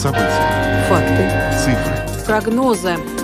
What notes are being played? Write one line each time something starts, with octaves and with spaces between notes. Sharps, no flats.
G#2 D#3 C#4 F4 A#4 D#5 F#5 G5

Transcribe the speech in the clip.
События. Факты. Цифры. Прогнозы.